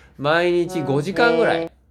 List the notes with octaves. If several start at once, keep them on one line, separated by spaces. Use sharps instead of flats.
F#3
E3